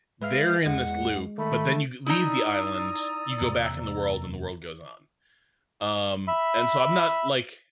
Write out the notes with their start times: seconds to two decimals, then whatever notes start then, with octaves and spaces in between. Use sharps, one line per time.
0.22 G#3 B4 E5 F5 F6
0.66 E2 G#3 F#5
1.38 D#3 A3 B5
2.06 D#4 E4 D5 A#5 D#6 E6
3.41 E2 C3 A#3
6.28 E5 B5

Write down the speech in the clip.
they're in this loop but then you leave the island you go back in the world and the world goes on um and so i'm not like